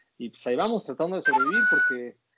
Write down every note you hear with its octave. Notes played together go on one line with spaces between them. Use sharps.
G6
A5
F6
D#6
F#6